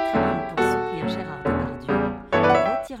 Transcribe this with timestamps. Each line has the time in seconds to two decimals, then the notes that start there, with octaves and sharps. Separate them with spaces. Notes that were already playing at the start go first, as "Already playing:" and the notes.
Already playing: E4 G4
0.13 E2 D3 F#3 A3 C#4
0.57 E2 B2 G3 F#4 A4
1.01 A2 F#3 C#4
1.45 E1 E2 D3 A3 C#4
1.88 E2 C#3 G3
2.32 G2 E3 B3 E4 A4 C#5
2.43 B4 D5
2.50 F#5
2.55 C#5 E5
2.65 E5 G5